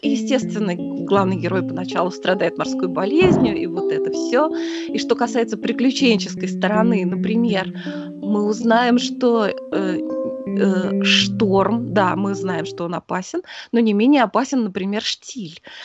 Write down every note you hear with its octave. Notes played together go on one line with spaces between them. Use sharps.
A3
F3
C#4
A#2
C4
G#4
G#4
C4
G4
E4
G4
E4
E4
C#4
A3
C#4
F#3
F#3
F#3
F#3
F3
D4
D4
B3
C4
C5
D#4
C5
G3
G3
A#2
A#2
D#4
G4